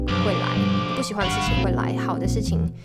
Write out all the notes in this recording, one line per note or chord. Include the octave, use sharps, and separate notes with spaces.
B1 F3 D6
G#1 G2 F5 F#5 B5 C#6 F6